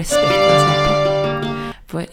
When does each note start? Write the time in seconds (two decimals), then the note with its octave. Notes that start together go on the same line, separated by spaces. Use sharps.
0.11 D4 D5 F5
0.30 G3
0.49 D3
0.67 G3
0.86 G3
1.05 G3
1.24 A#3
1.42 A#3